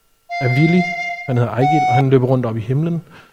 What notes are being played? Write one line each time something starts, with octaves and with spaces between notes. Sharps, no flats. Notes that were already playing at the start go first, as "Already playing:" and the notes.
F5
F#5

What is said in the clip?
af Willy, han hedder Ejgil, og han løber rundt op i himlen,